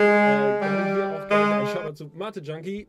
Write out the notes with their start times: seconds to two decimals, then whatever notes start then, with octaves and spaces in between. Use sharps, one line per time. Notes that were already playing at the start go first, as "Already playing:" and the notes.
Already playing: G#3
0.61 G3
1.30 G#3